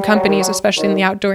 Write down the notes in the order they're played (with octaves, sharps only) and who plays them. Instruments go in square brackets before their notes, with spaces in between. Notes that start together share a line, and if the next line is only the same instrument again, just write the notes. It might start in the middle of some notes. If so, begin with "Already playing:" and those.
Already playing: [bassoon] G3
[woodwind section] F#3
D#3
F#3
[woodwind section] D#3 [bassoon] F#3
[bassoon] D3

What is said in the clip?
companies, especially in the outdoor